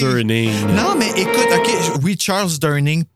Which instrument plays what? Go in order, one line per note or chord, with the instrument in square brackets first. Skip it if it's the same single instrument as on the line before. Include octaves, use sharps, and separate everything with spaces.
[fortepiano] A3 C4
A#3 C#4
A3 C4
F#3 A#3
A3 C4
[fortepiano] A#3 C#4 [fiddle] A#4
[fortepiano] A3 C4
A3 C4
F#3 A#3